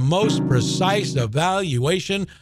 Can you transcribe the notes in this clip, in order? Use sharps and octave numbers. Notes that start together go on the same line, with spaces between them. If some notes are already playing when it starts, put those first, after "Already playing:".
C3 D#3 F#3 C#4 D4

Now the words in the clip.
most precise evaluation